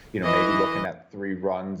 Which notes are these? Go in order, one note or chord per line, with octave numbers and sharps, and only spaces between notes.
E3 D#5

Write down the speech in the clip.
You know maybe looking at three runs.